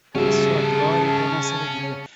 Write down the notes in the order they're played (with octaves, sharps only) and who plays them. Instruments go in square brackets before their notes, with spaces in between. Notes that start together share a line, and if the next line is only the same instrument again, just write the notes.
[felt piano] C#3 G3 F#4 [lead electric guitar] C#4 E5 [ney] G#4 [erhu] A5